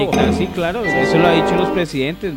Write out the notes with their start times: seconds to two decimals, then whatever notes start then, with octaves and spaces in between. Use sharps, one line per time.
0.13 F2 D#6
0.84 G#1 G3 G4
1.18 D#4